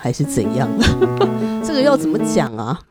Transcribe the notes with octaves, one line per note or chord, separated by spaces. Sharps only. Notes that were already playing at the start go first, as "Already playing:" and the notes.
C#4
A3
C#4
B2
B2
A3
A3
A3
D#3
D#3
A3